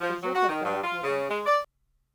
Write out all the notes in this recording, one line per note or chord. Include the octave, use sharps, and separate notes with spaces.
F3
F#3
F#4
D#3
G2
F4
C#3
G#3
D5